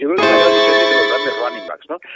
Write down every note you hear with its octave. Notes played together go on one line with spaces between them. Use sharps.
E4 G#4 C5 C#6 A6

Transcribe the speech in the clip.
Yo creo que es la gran diferencia de los grandes running backs, ¿no?